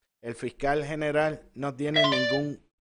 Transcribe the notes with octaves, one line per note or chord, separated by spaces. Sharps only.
E5
C6
D5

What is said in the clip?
El fiscal general no tiene ningún